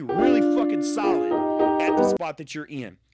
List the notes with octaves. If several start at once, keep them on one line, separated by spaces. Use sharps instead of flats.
G4
D4 F4
F4 G#4
D#4 G4
D#4 G4
D#4 G4
G3 B3